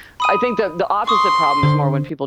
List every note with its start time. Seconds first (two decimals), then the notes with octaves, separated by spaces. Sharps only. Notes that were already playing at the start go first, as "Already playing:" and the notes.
0.20 B5 D#6 D#7
1.07 C6 C#6 D#6
1.63 D3 C5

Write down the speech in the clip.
I think the the opposite problem is more when people